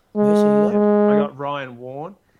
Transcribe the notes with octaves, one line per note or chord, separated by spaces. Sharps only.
G#3
G#3